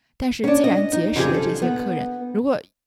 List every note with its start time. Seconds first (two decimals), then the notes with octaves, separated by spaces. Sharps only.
0.44 C#4 D4
0.64 D#5
0.93 D#4
1.16 F2 C#3 E4 G4 G#4
1.34 A4
1.62 B3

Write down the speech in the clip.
但是既然结识了这些客人，如果